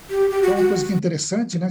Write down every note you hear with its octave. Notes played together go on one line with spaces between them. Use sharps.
G4
G4
F#4
F#4